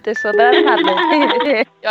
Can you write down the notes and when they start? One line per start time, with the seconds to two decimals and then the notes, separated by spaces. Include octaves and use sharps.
0.16 A6
0.33 G#4
0.53 F4
0.84 B5
1.03 A#5
1.32 B4